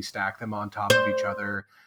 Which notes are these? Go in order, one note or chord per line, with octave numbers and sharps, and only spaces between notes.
C5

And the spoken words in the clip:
stack them on top of each other